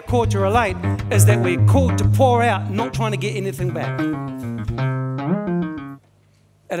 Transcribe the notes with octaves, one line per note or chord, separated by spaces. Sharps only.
G#2
G#2
G2
F2
F2
G2
G2
G#2
A#2
C3
G#2
F2
G2
G#2
C3
C3
C3
A#2
C3
D#3
C#3
C3
A#2
G#2
A#2
C3
C#3
G#3
F3
D#3
C#3